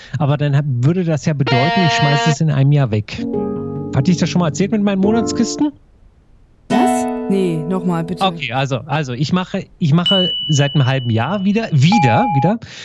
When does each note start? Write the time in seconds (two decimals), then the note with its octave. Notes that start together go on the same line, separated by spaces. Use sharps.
1.48 A#4 F5
3.18 A#3 C#4
3.33 F#1 G3 G#4
3.56 G1
3.75 D3
5.03 A1 F2 B3 F4 A4
5.22 D4
6.70 B3 A4 D#5 E5 F#5
10.06 F#7
11.92 G#5